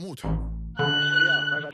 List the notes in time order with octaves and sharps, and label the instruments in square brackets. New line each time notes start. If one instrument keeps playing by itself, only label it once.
[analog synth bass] A1
[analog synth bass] D3 [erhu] F#6